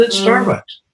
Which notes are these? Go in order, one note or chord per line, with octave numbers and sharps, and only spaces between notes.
G3